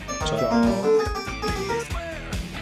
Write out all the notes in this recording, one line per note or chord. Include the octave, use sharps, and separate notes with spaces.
D5
D#3
E5
A#3
G3
D3
G#4
G4
D6
G#4
G4
A#4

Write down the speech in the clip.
Ciao. Ciao.